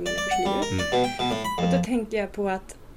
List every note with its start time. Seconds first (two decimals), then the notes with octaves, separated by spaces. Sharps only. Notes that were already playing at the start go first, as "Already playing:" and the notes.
0.06 D5
0.18 D5
0.31 F#5
0.45 G3
0.62 A#4
0.79 D5
0.92 B2
1.04 G5
1.19 B2
1.31 A2
1.45 B5
1.58 F2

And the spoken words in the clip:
människors liv. Mm. Och då tänker jag på att